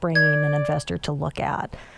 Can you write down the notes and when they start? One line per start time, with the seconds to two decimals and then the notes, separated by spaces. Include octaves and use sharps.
0.15 D5 G#6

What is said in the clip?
bringing an investor to look at,